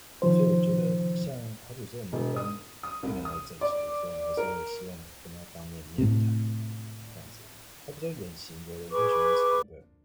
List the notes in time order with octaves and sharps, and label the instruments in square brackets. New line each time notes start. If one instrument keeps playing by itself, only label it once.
[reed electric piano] C3 D#3 F3 C5
[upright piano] E1
D#6
D#6
C2
D#6
D5
A#4
[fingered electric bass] A2 C3
[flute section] G#4 B4 C#6 D6